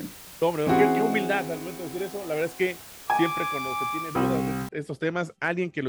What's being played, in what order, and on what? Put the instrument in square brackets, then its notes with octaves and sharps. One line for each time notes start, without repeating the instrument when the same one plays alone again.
[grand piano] E3 C4 C#4 F#4 G#4
[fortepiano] G#5 [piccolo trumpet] D6
[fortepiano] C2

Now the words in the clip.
Hombre, qué, humildad al momento de decir eso. La verdad es que siempre cuando se tiene dudas de estos, temas, alguien que lo